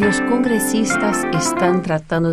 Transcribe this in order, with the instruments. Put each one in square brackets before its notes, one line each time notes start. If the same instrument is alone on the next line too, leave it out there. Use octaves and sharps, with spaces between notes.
[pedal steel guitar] D3 G3 C4 A5
A5
D3 F3 A3 C4 F5
A#4
A4
G4
F4
E4
F4
G4